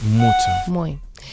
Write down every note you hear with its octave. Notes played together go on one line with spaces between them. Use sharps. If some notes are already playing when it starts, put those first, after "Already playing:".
F#5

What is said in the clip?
Mucho. Muy.